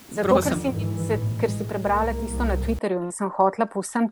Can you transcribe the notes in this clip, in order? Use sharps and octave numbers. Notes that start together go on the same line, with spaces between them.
F2 D3
G#1 E3
A1 B2
G#3
C2 A#3
C2